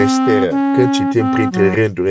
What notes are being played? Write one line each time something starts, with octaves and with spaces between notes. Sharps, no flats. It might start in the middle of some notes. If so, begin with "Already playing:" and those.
Already playing: C4
C#4
C4
F#3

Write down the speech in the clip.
Esther când citim printre rânduri